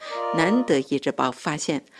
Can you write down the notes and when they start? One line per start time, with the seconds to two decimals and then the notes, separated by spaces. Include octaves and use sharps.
0.01 D#5
0.06 D5
0.10 A#4
0.15 F4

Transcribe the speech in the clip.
难得一日报发现，